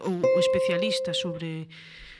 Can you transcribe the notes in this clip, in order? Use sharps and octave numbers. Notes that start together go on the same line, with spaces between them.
C5